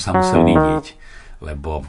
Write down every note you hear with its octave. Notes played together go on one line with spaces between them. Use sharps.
F#3
E2
D#3